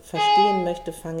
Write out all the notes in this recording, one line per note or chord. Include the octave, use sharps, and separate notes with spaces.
G#4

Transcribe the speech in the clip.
verstehen möchte, fange